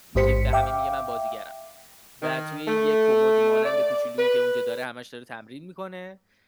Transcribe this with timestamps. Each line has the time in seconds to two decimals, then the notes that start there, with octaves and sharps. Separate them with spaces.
0.15 A1 G#2 G4 C5 B6 C#7
0.53 E5 F5 G5 D6
2.22 D#3
2.68 A3
3.66 D5
4.18 B4